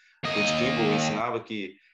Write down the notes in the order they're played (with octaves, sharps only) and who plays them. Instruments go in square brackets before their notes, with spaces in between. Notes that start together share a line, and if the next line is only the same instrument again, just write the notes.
[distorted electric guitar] D#2 D#5